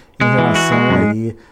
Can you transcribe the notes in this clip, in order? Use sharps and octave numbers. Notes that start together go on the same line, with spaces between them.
G#3
E3
F#4
G#3
F#2